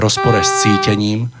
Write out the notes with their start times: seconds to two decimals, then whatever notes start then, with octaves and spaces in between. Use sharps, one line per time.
0.17 G4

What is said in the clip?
rozpore s cítením,